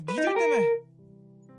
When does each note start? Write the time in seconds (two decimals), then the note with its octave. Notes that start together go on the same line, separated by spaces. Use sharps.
0.08 B4
0.18 D#4
0.27 G4
0.36 A#4